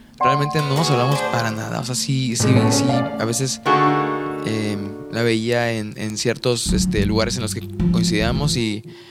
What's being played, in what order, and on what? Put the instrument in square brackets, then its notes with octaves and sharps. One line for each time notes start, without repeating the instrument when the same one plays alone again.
[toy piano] D5 F#5 C6
[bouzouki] B3 [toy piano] B4
[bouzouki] F#4 G#4
D4 C5
[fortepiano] A1 G#3
B2 A3 B3 C#4
C#4
D5 F5
[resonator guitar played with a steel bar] D3 A3 A#3 D#4 F#4 G#4
[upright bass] D3 F#3
G2 F#3
F3 G#3
D2 D#3
E3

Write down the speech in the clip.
realmente no nos hablamos para nada. O sea, sí, sí, sí, a veces Em, la veía en, ciertos este, lugares en los que coincidíamos y